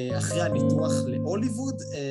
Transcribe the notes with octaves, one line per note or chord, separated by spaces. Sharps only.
G#2 D#3 G#3 C#5
C5 D#5
G#2 D#3 A#3 C#4 C5
C5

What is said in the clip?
אחרי הניתוח להוליווד,